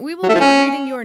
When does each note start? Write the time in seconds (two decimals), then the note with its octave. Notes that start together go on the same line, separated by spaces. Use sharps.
0.23 F#3
0.29 A3
0.35 F3
0.40 C#4